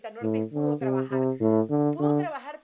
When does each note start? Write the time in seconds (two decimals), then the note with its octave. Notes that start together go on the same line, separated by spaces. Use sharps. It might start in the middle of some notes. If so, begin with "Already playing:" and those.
0.22 A2
0.52 D3
0.81 C3
1.11 C3
1.40 A2
1.70 D3
1.99 D3